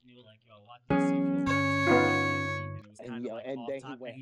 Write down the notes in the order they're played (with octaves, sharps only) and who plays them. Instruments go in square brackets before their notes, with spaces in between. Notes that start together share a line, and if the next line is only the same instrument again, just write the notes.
[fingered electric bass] E3 F#3 B3 [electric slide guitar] C#4 [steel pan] G#4
[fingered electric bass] G2 D3 [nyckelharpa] C#5
[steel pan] B3 D#4 F4